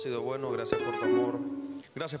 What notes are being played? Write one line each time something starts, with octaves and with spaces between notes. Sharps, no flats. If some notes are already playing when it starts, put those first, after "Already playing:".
Already playing: A4
G#4
G#4
F#4
A4
F4 G#4
G#4
D4 F#4
C#4